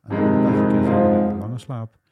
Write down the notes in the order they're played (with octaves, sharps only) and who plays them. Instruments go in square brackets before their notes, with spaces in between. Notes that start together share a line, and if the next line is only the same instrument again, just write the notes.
[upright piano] F2 C3 D#3 G#3
F2 C3 D#3 G#3
G#2 F3 G#3 C4 F4